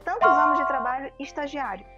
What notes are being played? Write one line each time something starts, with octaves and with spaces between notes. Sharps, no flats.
E5 F#5 C6 C#6 F6